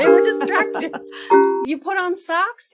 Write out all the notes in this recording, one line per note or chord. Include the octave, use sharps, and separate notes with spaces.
D4 G4 A#4 B4
C#4 F4 G4 A#5